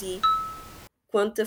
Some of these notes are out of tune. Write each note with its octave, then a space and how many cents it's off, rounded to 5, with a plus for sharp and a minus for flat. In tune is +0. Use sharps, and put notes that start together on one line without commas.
E6 -25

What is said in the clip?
e quanta